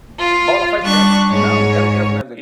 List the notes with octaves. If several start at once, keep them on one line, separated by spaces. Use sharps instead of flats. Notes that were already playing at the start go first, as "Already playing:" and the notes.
F4
G3 D4 C#6 F#6
G#2 C#5